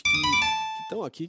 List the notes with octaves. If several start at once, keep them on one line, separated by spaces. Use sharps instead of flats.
D6
D#6
B5
D6
A5